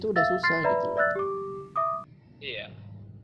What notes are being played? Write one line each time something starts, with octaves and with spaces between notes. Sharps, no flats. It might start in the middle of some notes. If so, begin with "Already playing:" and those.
E5 F5 E6 A6
C6 F6 A6 C7
B4 D5 E5 A#5 B5
D5 E5 E6 F#6 A6
G4 D6
E5 D6 D#6